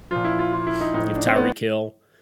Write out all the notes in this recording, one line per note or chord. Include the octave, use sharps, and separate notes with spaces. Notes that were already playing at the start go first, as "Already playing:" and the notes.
A#2 F3 F4
E4
F4
F4
E4
D#4
A2 F3 D#4
D#4
D4
C4
B3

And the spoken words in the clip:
You have Tyreek Hill,